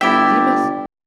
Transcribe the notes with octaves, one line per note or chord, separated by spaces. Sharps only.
G1 E4 G4 D5 E5 G5